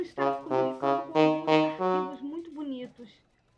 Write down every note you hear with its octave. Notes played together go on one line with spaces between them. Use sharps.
C#3
C3
C#3
D#3
D#3
F#3